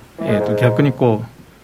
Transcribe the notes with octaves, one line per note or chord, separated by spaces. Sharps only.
E3
G#3
G#2